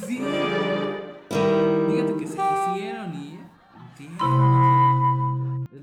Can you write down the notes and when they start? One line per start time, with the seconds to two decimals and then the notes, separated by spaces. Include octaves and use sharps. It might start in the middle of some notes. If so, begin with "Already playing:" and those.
0.17 D3 F3 G3 D#4 G#4 D5
1.31 D#3 G3 E4
2.38 G4
4.19 C3 E4 B5 C6